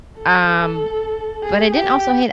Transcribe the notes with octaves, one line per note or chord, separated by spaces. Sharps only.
A4
G#4
G4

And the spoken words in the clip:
Um, but I didn't also hate.